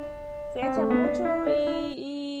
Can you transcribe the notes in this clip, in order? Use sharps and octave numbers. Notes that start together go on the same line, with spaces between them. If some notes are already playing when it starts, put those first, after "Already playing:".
Already playing: D4
C4
A3
B3
D4
E4
D4
E4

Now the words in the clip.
Se echan mucho y,